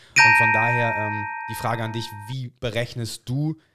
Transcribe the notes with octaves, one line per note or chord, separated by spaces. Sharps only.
A5 A#5 G6 A#6 D7 D#7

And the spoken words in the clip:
Und von daher ähm, die Frage an dich, wie berechnest du